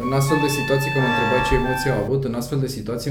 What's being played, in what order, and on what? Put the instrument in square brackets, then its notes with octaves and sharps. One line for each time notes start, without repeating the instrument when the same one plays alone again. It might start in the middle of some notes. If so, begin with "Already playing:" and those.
Already playing: [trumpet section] C#6
A5
G3 A#3 C#4
G5